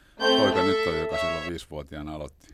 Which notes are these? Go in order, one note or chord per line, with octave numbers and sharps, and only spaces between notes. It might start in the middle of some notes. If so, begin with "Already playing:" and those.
A3 C4 G6
A4 E5
C#5 E5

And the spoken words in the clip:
poika nyt on, joka silloin viisivuotiaana aloitti?